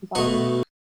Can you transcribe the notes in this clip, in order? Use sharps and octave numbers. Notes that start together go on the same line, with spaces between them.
B2 A3 D#5 F#5